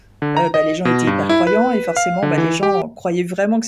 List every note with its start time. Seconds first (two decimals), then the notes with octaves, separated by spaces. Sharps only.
0.22 D3
0.37 A#5
0.54 D#5
0.85 B2
1.07 G2
1.29 E4
1.47 B4
1.96 F5
2.22 D3
2.38 E3
2.63 G4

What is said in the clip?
euh, bah, les gens étaient hyper croyants et forcément bah, les gens croyaient vraiment que